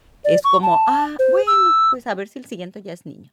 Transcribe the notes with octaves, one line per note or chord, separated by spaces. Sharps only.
D5
C#6
A5
C5
E6